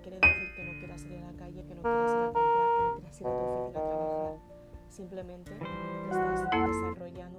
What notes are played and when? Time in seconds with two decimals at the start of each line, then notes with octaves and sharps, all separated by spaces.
0.23 D#7
1.84 A#3
2.35 A#4
3.24 B2
3.75 D#3
5.61 E3 G3 C5
6.11 F#4 F#5
6.52 F2 A#3 E4 A4 C6